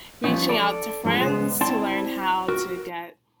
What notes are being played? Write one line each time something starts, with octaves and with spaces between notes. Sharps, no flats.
F3 G3 A#3 B3 C#4 D#4
A4 D5
G2 F3 G#3
C#2 G#2 G#3 B3 C5
C4 E4 D5 A5 C6
F#4 A#4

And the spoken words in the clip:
reaching out to friends to learn how to get